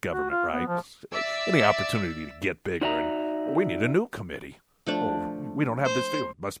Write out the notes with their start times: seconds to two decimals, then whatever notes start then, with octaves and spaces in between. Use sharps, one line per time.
0.13 F#4
0.30 F4
0.52 B3
0.67 F3
1.12 D5 E5 E6
2.81 D#4 F#4 D5 E5 G5 A#5
4.86 F3 A3 D4
5.85 C5